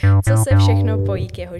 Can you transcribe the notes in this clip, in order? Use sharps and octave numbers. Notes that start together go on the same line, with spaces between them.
G2
A2
G2